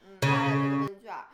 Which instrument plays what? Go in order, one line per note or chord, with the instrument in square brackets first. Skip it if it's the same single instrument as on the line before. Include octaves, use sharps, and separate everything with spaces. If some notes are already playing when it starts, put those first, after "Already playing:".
[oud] C#3